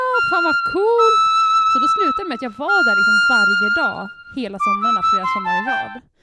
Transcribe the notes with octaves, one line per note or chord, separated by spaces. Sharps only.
F6
E6
F6
D6
E6
E6
C6
A5
G5